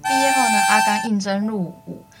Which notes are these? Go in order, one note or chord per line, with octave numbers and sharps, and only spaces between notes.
G5 A5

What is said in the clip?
毕业后呢，阿甘应征入伍，